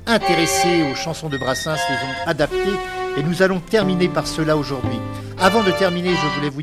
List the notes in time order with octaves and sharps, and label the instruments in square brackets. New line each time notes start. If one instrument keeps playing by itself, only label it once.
[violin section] G4 C#5 G5 G6 C7 C#7
A#6
C5 F5 A#5 G#6
[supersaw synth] F#4
[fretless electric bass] D3 [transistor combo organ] D4
[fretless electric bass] G#2 C4
[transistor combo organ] A4 F5 [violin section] D5
[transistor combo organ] F#3 D5 [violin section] G4 B5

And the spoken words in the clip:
intéressés aux chansons de Brassens, les ont adaptées, et nous allons terminer par cela aujourd'hui. Avant de terminer, je voulais vous